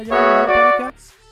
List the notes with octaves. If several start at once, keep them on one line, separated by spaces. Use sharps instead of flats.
B3 F#4 G#4 C#5 E5
F#4 D5